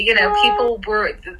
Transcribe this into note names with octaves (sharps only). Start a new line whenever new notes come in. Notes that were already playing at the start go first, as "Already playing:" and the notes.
G#4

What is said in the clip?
You know, people were